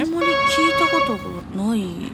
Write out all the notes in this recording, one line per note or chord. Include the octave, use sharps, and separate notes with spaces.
C#5